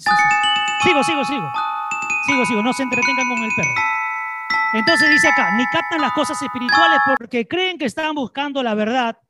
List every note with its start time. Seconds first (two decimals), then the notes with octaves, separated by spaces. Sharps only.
0.06 G#5 D#6 F#6 A6
0.19 C#7
0.31 E7
0.43 F#7
0.56 E7
0.68 E7
0.80 G#5 C#6 E6 D#7
1.54 A5 D#6 F#6
1.91 E7
2.02 E7
2.10 D#7
2.28 B5 F#6 C#7
2.93 D#7
3.02 B5 F#6 C#7
3.21 C#7
3.37 E7
3.50 D#7
3.63 C#7
3.76 A5 E6 B6
4.50 A5 E6 B6
4.88 A6
5.00 A6
5.06 B6
5.12 A6
5.24 G#5 B5 E6 C#7
5.99 B5 D#6 F#6
6.69 G#6
6.72 G#5 C#6 E6 A6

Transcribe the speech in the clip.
Sí, sí. Sigo, sigo, sigo. Sigo, sigo. No se entretengan con el perro. Entonces dice acá, ni captan las cosas espirituales porque creen que están buscando la verdad,